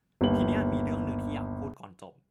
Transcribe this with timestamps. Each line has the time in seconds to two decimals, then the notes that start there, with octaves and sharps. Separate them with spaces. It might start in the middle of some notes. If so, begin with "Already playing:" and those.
0.21 G1 D#2 F#7